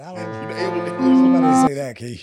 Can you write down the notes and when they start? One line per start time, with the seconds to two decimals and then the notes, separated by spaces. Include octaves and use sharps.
0.14 A2
0.57 F3
0.99 F3 C4
1.42 C4